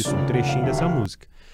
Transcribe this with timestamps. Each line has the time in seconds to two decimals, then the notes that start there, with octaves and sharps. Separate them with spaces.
0.05 F1 D#2 C#3 F3 A3 D5
0.34 F#5
0.49 F5
0.63 D2 C3 D#3 G3 E5
0.78 F5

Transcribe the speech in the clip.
isso, um trechinho dessa música.